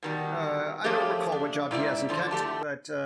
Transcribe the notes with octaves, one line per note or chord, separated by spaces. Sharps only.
B2 D#3 G3
F3 A3 A#3 C#4 G4 G#4
D4
G#2 E4 D5 E5
E2 D3 F3
A3 G4 A5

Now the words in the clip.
I don't recall what job he has in Kent, but